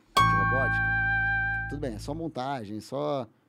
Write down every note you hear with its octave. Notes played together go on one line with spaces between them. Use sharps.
A1 G5 C#6